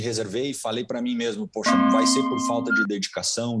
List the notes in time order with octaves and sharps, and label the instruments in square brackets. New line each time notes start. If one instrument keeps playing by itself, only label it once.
[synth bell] A#3 C4 [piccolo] C6
[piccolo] F6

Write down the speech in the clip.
reservei e falei para mim mesmo: poxa, não vai ser por falta de dedicação,